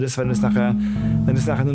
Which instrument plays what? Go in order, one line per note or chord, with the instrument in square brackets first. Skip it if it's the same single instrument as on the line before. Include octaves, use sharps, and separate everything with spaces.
[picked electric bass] C2 G#3
G1 A2 D#3 A3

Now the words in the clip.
das, wenn es nachher, wenn es nachher nur